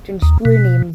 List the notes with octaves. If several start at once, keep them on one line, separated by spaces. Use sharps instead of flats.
D#2
B2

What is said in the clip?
den Stuhl neben